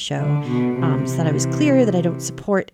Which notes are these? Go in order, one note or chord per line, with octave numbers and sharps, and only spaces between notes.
D3
B2
C3
C3 E3